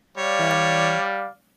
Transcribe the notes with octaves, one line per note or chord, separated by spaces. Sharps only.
G3 C#5 D5 F5